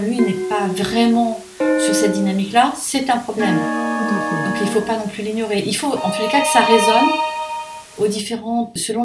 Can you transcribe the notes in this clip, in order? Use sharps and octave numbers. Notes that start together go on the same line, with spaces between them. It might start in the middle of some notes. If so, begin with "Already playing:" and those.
F#4
D#4 C5
A#3 D#4 C#5 D5 G#5
D#5 A#5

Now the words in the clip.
lui, n'est pas vraiment sur cette dynamique-là, c'est un problème. Tout à fait. Donc il ne faut pas non plus l'ignorer. Il faut en tous les cas que ça résonne aux selon